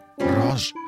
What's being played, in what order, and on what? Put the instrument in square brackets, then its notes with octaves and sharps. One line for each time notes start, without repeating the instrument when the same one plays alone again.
[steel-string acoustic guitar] A#2 G3 C4 G4 [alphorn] C#4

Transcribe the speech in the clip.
Ροζ,